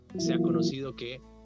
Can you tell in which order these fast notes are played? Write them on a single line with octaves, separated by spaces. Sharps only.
F#3 E4 E3 A#3 F4